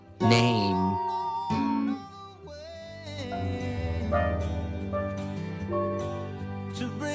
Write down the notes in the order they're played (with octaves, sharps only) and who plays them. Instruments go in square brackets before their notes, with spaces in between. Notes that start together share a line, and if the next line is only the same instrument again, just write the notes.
[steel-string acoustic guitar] F#4 C#5 F5 [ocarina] A#5
[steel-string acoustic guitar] A3 C4 C#4
[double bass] F#2 [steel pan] F5
[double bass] E2
[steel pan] D5 D#5 F5
D5
[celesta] F4 G4 D5 C#6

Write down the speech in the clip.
name。